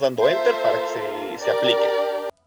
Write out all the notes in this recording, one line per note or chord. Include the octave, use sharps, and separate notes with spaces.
A#3 F4 A4 C5 E5
D4 G4 A#4 D5